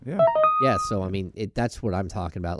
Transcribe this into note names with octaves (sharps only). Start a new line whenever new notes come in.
E5
A#5
D#5
D#6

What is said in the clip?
Yeah. Yeah. So I mean, it, that's what I'm talking about.